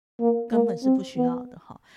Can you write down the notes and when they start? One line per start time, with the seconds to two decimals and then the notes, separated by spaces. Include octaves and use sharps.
0.20 A#3
0.52 A#3
0.84 C4
1.17 B3